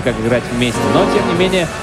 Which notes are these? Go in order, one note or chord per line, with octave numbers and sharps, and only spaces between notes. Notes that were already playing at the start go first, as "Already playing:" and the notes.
F2 A#2 C#3 F#3
A1 F3 B3